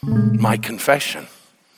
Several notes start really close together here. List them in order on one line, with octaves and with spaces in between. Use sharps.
C#3 A3 A#2 G#3